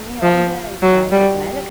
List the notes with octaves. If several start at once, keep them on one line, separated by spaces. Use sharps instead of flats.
F3
F#3
G3